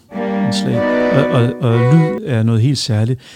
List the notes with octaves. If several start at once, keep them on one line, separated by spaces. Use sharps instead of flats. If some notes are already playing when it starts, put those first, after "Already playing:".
G3 A#3 D4
B3 D#4 F#4 B4 D5
F#4 B4